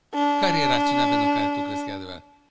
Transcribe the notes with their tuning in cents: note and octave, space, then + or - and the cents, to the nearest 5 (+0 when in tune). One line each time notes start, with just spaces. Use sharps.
D4 -30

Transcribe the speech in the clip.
Care e rațiunea pentru care tu crezi că e adevărat?